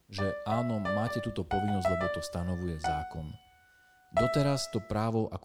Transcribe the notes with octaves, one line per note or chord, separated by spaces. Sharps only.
D5
E5
D5
D5
F#5
F#5
E5
D5
F#5
E5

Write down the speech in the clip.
Že áno, máte túto povinnosť, lebo to stanovuje zákon. Doteraz to právo